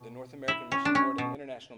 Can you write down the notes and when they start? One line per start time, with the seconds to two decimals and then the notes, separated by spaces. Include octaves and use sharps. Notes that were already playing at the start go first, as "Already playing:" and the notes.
Already playing: B2
0.48 E4
0.72 C#4
0.85 D4
0.95 C#4
1.18 B2